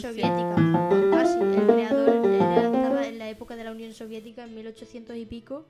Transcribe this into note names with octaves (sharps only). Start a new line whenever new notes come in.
F3
E3
F3
G3
G3
E4
F4
G3
G#3
A#3
C#4
A#3
G3
F3
A#3
C4
C#4